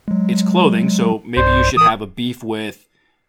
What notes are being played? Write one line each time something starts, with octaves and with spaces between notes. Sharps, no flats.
F#3 G#3
B1 G2 C5 D5
E3 A#4 D#6